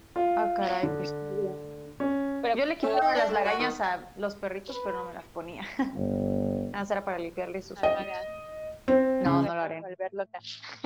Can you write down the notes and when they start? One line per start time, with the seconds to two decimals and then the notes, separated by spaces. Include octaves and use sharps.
0.16 F4
0.83 D3
2.00 C#4
2.84 A3
3.01 D#4
3.16 D4
3.29 A3
3.45 F#4
3.59 D#3
4.69 B4
5.94 G1
7.83 D#5
8.88 C4
9.25 C#3